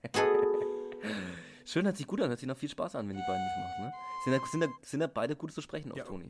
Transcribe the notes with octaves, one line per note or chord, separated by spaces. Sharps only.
B3 F#4 G#4 A4 B4
F#5
C6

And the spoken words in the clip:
Schön, hört sich gut an, hört sich noch viel Spaß an, wenn die beiden das machen, ne? Sind da, sind da, sind da beide gut zu sprechen auf Toni?